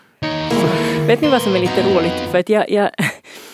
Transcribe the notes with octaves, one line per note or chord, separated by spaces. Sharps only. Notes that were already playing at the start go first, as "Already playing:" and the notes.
D#2 D#4 C#5
E3 G#3 A#3 E4
A2 A#3 B4 C6
F2 F#3 B3 D#4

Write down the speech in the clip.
Oh, vet ni vad som är lite mm. roligt? För att jag, jag